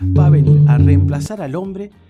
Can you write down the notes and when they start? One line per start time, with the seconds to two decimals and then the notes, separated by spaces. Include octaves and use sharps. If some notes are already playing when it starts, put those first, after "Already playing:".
Already playing: F#2
0.16 D3
0.47 D3
0.78 F#2